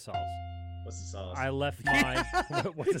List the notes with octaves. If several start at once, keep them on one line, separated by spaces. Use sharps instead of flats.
F2 F5
A1 F5 G#5 A6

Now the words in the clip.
solace. What's the solace? I left my. what's the